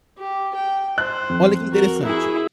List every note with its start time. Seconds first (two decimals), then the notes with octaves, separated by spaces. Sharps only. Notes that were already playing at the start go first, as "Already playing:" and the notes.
0.18 G4
0.55 G5
0.98 C5 F#6
1.29 F2
1.72 F#4 A#4
2.03 E4 G#4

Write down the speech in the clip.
Olha que interessante.